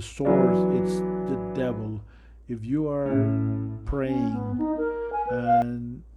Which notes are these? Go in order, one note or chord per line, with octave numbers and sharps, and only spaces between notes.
E3 F#3 B3 D4
A2 C#4 E4
C#4
B3
D#4
A#4
G#5
B4
F5